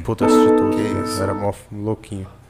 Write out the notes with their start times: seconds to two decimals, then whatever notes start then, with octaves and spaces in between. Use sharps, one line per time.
0.20 B3 D#4 A4